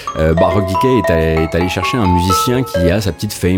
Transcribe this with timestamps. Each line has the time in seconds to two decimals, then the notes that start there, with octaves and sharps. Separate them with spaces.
0.07 D6
0.37 E5
0.51 F#4
0.75 B5
1.04 E5
1.37 G5
1.61 G#5
1.82 G4
2.05 A5
2.30 A#4
2.74 C#5